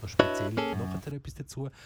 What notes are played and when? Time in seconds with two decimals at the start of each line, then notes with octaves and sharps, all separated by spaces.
0.20 D4 E4 F#4 B4 C#5 D#5
0.57 A#3 C#4 G#4 A4
0.73 F#2